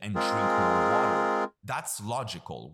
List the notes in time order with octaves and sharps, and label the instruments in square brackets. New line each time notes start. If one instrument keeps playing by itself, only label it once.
[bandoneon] G#3 C4 F4 G#4 A#4